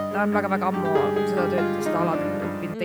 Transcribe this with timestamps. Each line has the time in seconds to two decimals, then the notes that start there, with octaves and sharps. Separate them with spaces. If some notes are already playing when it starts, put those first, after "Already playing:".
Already playing: G2 D#5
0.11 G#3
0.32 G2
0.53 G#3
0.74 G2 G4
0.85 G4
0.95 G2 G#4
1.16 G#3 G#4
1.37 G2 G4
1.58 G#3 F4
1.79 G#3
1.86 D#4
1.99 F3
2.13 D4
2.21 G2
2.42 G2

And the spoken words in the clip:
ta on väga-väga ammu seda tööd, seda ala õppinud Mhm.